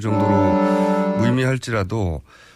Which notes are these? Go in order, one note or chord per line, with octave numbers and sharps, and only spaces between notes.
F#3 G3 D4 A4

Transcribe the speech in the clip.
정도로 무의미할지라도